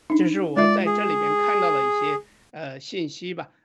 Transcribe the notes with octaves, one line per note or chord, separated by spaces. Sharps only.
D4 D#4
G#3 F4 D5 E5
G#4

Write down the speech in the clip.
这是我在这里边看到的一些呃信息吧。